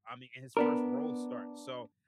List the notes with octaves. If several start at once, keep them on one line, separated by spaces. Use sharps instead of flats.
B3 D4 A#4